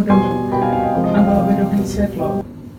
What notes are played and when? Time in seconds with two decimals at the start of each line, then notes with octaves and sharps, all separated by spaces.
0.10 B2 G3 G#5 C6
0.52 B2 G5 B5
0.55 G3
0.62 F5 G#5
0.72 F5 G#5
0.83 D#5 G5
0.94 C3 F3 G#3 F5
1.04 D#5
1.14 F5
1.25 D#5 G5
1.35 C3 F3 G#3
1.77 B2 G3
2.19 B2 G3 D#5 G5